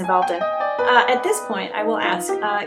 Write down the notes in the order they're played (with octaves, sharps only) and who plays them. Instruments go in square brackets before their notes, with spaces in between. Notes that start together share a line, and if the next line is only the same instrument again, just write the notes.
[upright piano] G#5
G5
D#5
D5
B4
D#4
F4
G4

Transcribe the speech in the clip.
involved in. Uh, at this point, I will ask uh,